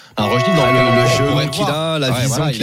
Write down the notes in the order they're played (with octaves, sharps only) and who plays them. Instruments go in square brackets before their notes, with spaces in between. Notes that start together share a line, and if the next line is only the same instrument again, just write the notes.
[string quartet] F#4 E5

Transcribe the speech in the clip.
un registre dans Ah, le, on- on le qu'il a, la Ouais, vision voilà, qu'il